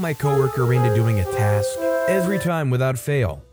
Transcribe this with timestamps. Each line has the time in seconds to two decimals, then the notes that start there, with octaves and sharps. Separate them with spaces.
0.23 G#4 A4
0.40 A4
0.57 A#4
0.74 G#4 C5
1.26 G4 C5
1.78 E4 C5
2.30 D5